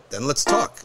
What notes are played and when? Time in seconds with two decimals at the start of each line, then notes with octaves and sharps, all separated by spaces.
0.47 D4 F4 A#4